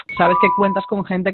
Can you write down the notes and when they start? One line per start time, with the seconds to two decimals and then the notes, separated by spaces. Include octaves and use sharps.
0.09 C#7
0.17 C6
0.24 B5
0.32 D6
0.40 B5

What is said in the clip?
sabes que cuentas con gente